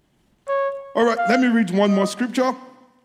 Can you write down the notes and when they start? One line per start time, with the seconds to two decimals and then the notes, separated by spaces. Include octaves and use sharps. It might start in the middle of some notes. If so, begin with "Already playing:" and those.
0.48 C#5
1.17 F5
1.88 D#5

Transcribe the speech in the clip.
All right, let me read one more scripture.